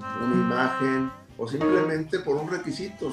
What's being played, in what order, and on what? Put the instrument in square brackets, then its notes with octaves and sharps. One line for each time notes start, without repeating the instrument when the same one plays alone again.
[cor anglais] C4
[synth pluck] C3 F#3
[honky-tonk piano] D#4 [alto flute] A#4 [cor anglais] C#5